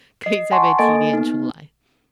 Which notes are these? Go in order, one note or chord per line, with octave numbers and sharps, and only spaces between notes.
D#5 C7
F#5 G#5 A5 C6 C#6
A#3 A4 D#5 G#5 A6 D7
B3 D#4